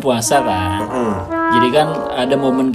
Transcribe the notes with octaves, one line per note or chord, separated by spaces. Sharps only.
D#4
G2 A#2 D3
E4
A#3 C#4 D4 F4 G#4
E2 C#3 G#3 A#3